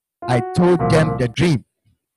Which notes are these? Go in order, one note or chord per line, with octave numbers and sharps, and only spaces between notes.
F4
F#4
C2 A#2 F3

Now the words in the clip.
I told them the dream,